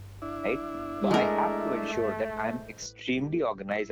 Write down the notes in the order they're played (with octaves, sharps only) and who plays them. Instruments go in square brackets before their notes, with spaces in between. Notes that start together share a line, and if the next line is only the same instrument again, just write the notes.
[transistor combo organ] D4 E4
[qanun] G#3 A#4 [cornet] A3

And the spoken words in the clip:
right? So mm. I have to ensure that I'm extremely organized.